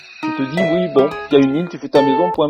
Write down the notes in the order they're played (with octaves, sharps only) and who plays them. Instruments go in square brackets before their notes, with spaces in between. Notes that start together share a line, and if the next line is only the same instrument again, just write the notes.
[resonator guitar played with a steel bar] D#4
E5
G3
G#4
F4
A4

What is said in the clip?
Tu te dis, oui, bon, il y a une île, tu fais ta maison, point